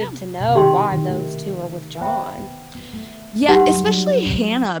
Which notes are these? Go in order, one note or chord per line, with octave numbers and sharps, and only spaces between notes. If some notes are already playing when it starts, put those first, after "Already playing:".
Already playing: C3
B2
C3
D#3 E4 G4 D#5 G5 C6
D#3
A3
B3 C5 E5 G5 B5
B3
B3
A3
A3
G3 D#4 G4 B4 F#5 C6
F#3
G3
F#3